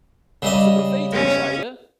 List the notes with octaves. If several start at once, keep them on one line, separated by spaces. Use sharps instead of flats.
C#3 G3 D#5
C#4